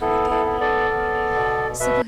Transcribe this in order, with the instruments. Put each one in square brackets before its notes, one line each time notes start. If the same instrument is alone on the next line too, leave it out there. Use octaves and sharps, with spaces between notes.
[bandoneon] B3 E4 A4
E4 A4
B3
A4 D5
B3
B2
B2 B4 E5